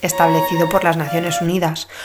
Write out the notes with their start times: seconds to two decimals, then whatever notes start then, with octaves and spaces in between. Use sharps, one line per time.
0.10 C#5 A#5
1.03 D5 F5